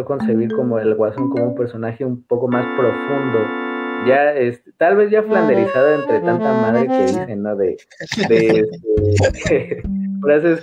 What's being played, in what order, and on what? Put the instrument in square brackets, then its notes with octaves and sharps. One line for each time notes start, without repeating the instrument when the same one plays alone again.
[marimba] A3
A4
C#4
D5
[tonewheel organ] B3 C#4 F4 A4
[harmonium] A3
G3
C#5
D4
F3
A3
A#3
C4
F#3
[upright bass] G2
D#4
F3
G3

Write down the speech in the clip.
a concebir como el Guasón como un personaje un poco más profundo ya es, tal vez ya flanderizada entre tanta madre que dicen, ¿no? De, de, este, frases